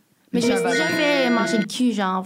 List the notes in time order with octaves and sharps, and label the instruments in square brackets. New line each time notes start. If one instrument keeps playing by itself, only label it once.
[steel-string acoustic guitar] A3 A#4
[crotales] F#6 A#6 C7
[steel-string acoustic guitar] F3 E4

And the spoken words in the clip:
Mais je me suis déjà fait manger le cul, genre.